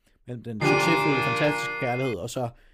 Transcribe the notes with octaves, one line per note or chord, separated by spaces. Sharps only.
A#2 D3 F3 D4 G4 C7 D#7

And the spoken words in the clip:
mellem den succesfulde, fantastiske kærlighed, og så